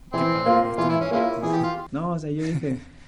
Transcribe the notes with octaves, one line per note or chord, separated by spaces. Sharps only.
E3 C4
A#3 F4
E3 F4
E4
C#4
G#3 A#3 C#4 E4 F4
E3 G#4
G4
F4